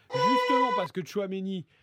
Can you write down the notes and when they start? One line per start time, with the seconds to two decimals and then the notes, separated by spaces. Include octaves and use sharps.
0.13 B4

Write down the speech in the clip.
Justement parce que Chouameni